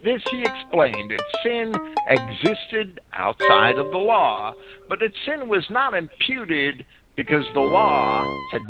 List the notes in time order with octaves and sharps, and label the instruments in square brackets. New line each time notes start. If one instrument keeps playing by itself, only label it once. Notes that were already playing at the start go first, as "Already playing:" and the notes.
[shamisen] C5
C4
C5
D5
E5
D#4
G#5
C4
E5
[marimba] G4 C#5 D5 C6 A#6
[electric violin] A4
[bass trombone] C#2 [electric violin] C6